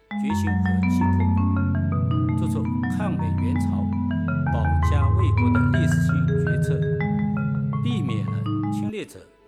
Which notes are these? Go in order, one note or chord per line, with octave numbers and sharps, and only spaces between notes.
G#3
F#2
F#3
F#3
B3
F#2
A3
C#4
C#3
E3
B2
D#4
A3
A3
B3
F#3
D#3
F#2
B3
G#3
G#3
B3
E3
C#3
E2
E2
G#2
G#2
G#2
B3
C#3
E3
E3
C#3
G#4
D#3
G#4
G#4
G#3
G#3
C#3
C#3
A2
F#3
A2
A2
D#4
G#3